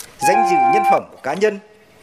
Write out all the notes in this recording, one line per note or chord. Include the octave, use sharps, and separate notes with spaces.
G#5
F4 G5
F4